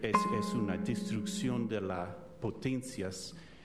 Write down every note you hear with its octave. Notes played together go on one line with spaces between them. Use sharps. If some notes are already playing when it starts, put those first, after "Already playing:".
F#3 G#3 C6